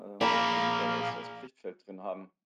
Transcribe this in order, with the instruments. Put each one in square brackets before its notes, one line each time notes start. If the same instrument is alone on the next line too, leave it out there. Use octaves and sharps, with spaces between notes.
[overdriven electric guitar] A#2 F3 [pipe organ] A#3 [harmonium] G#4 F5 [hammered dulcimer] A#5 B5